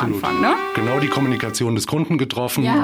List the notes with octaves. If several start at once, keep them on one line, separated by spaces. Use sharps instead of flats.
F#4
G4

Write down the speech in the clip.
Anfang, ne? Genau die Kommunikation des Kunden getroffen Ja.